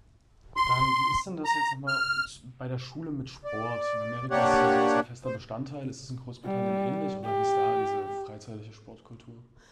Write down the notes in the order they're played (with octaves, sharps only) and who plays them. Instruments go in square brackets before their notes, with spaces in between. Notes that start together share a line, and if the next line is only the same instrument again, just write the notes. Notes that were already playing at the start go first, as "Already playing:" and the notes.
[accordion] C6
A#5
F6
D5
A#3 D4 G4 C#5 F#5
C5
[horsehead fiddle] G3
G4